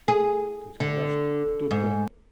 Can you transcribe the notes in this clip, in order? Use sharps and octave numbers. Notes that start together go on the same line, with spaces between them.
G#4
D3
G#2